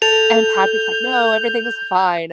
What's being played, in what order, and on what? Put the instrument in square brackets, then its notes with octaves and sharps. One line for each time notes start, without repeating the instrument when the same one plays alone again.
[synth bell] A4 [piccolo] G6 [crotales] F7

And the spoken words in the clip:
and patrick's like no everything's fine.